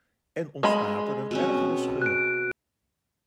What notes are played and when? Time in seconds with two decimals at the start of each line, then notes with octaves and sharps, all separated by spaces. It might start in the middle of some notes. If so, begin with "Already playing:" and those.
0.63 G#3 D#5 B5
1.31 B2 C4 C#4
2.02 F#6 D7